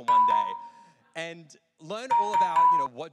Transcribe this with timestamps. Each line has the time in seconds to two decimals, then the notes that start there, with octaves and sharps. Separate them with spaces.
0.08 B5
0.30 A#5
2.11 A#5
2.34 A#5
2.56 B5